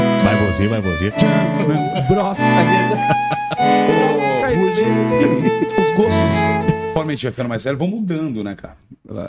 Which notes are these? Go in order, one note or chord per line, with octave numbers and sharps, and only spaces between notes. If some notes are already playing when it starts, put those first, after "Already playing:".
Already playing: B2 G#3 B3 E4
C#5
D5
C#3 E3 A3 D4 E5
F#5
F#5
B2 A3 D4 A5
A5
G#5
D3 G#3 B3 F#5
A4
G#4
A4
B2 A3 E4
B4
A4
A4
F#2 E3 A3 E4 A4
G#4
A4